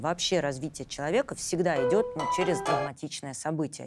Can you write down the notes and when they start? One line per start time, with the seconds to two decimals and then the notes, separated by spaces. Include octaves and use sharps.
1.76 B4
2.19 B5
2.41 G4
2.66 G#4 D5 F5 G#5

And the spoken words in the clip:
Вообще развитие человека всегда идет ну, через травматичное событие.